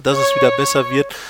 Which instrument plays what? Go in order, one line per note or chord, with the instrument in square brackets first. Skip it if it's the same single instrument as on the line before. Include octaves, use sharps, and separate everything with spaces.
[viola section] C#5